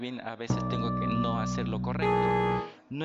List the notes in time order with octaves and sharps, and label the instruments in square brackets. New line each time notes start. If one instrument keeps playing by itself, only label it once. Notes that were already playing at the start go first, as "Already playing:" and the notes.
[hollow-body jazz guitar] B1 [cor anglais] D5
[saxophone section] A#2 E3 G#4 [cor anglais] A4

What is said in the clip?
bien a veces tengo que no hacer lo correcto. No